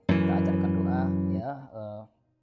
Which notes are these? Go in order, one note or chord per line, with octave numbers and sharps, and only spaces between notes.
F#2 E3